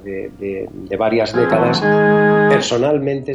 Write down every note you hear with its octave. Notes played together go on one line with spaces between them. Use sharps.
F3 C4 G#4
E3 F#3 A3 C4
D#3 G#3 G#4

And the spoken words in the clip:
de, varias décadas, personalmente,